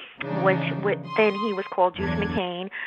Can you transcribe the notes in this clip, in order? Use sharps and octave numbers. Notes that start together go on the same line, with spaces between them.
C#3 E3 F3 D4 D#4
C6 D#6
G1 E2 F#3 D4 A4 G#6